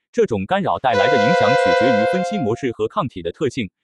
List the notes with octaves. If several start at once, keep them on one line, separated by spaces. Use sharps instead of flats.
B4 C5 F5